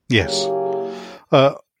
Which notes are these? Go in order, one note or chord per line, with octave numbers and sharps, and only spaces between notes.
C#3 F#3 A#3 E4 G4 G#4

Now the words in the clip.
yes. Uh,